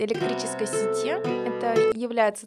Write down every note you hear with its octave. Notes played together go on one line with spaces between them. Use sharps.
G4
C3 G3 B3 F#4
A4
B2 G3 B3
A4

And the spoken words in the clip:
электрической сети. Это является